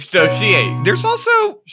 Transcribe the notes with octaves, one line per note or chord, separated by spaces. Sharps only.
B2 D#4 C#5 F#5 C#6